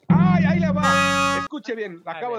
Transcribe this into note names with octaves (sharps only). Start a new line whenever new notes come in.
G1 E3 F#3
C#4 D#6